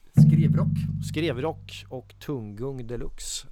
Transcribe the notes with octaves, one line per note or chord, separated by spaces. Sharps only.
G1 D3 E3 A3